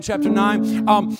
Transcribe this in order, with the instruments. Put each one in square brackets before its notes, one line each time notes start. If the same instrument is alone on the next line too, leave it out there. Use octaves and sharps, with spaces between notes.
[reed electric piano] D4
A3 C#4